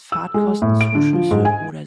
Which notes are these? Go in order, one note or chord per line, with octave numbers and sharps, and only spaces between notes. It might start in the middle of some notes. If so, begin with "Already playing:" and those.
E6
G#3
A2
D7
D3
F3
G#2
G#5